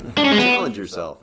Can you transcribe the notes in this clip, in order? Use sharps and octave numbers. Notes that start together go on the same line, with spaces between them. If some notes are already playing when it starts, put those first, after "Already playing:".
D4
C#4
G#3
B3